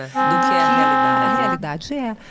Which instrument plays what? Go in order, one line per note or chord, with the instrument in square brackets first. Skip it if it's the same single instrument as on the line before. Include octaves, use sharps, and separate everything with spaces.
[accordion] C4 [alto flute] G#5